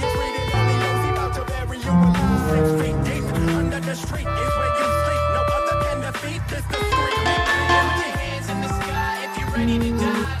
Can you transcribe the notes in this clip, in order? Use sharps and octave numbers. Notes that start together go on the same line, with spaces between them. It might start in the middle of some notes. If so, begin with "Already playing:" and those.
A4 B4 B5
A2 F#4 F#5 D6
F3
C2
D#3
C#2
E3
D5 E5
G#4
C5
A4
F4 E5
C#5 A5
F4 C5 A5
G3
E6
A5
A#3
G#3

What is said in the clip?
It's reading Elio's about to bury you alive. Six feet deep under the street is where you sleep. No other can defeat this discreet me beating Put your hands in the sky if you're ready to die.